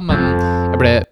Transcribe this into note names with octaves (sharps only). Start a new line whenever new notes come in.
F2